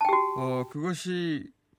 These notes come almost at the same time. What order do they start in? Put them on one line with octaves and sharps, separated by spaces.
A5 G5 G4 F#4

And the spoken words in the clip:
어, 그것이